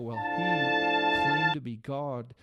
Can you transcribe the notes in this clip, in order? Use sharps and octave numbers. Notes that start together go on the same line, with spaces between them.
A2 F3 A3 D4 F5 A5